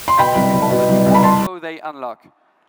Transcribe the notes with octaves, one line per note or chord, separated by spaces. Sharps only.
C6
B2 G5 B5
C2
C2
B2
C2
C2
B5
A5 C6